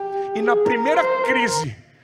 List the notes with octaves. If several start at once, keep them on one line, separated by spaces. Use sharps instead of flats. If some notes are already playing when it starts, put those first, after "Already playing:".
Already playing: G4
G#4
A#4
C5
A#4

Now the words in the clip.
E na primeira crise,